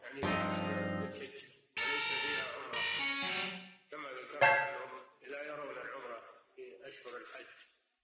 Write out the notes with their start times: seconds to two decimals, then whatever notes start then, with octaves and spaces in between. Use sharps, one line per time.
0.23 G2 F3 C4 D#4
1.78 A4 A#4
2.74 A#4 B5
2.99 C#4
3.23 F#3 G3
4.41 C#5 F5 A5 G6 G#6 B6